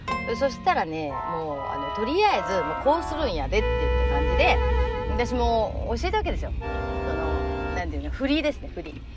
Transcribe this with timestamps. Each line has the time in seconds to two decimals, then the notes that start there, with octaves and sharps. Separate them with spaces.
0.08 D2 F#3 A#3 C5 C6
1.10 F#4 A4 E5 A#5 C6
1.50 G#4 D#5 E5 B5
2.29 D#4 C5 C#5 E5 F5 A#5
2.82 D4 E4 F#4
3.58 A4 B4
6.61 G2 C3 A#3 A#4 A5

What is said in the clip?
そしたらね、もう、あの、とりあえず、まあ、こうするんやでって言って感じで、私も教えたわけですよ。その、なんていうの、振りですね、振り。